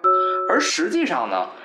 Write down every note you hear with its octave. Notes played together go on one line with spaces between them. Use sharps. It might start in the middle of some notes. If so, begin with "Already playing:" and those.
F#4 C#5 E6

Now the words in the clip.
而实际上呢，